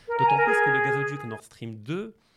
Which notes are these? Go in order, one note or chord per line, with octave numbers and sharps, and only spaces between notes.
A#4
A#5
G#5
A#4
G#4